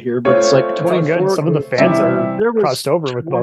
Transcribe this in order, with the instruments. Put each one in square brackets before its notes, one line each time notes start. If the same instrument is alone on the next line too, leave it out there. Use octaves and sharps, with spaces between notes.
[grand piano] A3 C4 F4 [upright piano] C#5
[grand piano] C3 E3 G3 [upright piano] E5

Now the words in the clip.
here, but it's like It's 24. good. Some of the fans are crossed over with both.